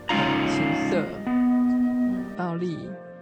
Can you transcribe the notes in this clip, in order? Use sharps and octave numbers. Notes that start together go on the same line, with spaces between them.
G#3 C#4 D#4 F4 A#5
B3